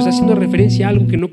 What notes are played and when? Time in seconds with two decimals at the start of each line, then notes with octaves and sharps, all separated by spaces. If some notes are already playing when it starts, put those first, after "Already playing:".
Already playing: A3 B3
0.22 F#3
0.58 A#2
0.94 A#2